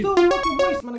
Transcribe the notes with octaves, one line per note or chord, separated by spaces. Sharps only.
F4
C#5
C#6
C#5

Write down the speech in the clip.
still fucking moist, man.